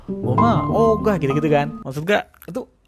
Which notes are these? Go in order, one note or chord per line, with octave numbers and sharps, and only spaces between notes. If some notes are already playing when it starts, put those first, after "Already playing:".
G3
A2
D#2 C6
D3
D#2
D#2
C4
D#3
A#3 D#6
A#3
A3